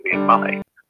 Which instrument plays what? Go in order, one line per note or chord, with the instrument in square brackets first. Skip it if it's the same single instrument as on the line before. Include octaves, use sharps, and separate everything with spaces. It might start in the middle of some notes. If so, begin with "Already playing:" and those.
[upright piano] D3 G3 D4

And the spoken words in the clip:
be in money.